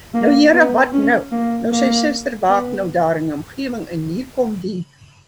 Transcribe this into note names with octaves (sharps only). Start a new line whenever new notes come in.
A#3
B3
C#4
A#3
A#3
B3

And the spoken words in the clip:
Nou Here, wat nou? Nou sy suster waak nou daar in die omgewing en hier kom die